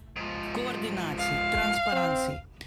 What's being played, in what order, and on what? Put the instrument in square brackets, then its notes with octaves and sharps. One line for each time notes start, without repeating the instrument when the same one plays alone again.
[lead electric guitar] G#2 F3
[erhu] F5
[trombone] C4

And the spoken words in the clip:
Coördinatie, transparantie.